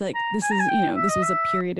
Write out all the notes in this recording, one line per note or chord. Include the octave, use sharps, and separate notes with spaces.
A#5
G#5
A#5
G#5
G5
E5
D#5
E5